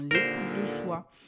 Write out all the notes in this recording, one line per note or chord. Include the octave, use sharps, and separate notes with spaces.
D#2 A#2 D3 A#4 C5